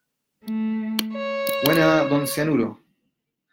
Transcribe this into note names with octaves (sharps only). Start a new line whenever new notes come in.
A3
C#5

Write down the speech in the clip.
Buena, don Cianuro.